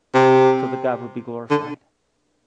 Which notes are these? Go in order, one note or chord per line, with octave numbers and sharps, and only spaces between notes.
C3
D3